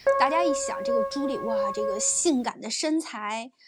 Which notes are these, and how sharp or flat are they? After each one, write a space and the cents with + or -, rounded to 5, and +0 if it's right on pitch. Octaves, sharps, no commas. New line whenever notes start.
C#5 -20